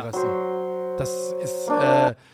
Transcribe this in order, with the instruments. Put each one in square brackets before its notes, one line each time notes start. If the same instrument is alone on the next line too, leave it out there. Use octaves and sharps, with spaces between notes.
[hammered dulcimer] F#3 C5
A#3 D4 C#5